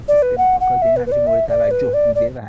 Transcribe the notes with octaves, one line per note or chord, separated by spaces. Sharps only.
D5
B4
F#5
F#5
E5
B4
B4
D5
E5
D5
B4
D5
D5